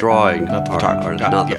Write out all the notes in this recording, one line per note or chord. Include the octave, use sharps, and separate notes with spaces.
G2 F#5
D3 E5
G2 E5
D3 G5